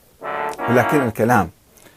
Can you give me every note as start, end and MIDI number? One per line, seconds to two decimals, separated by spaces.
0.22 0.49 34
0.22 0.49 42
0.22 0.49 50
0.22 0.49 57
0.58 1.05 53
0.58 1.05 58
0.58 1.05 61
0.58 1.05 63
0.58 1.05 64
0.58 1.05 66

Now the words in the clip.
ولكن الكلام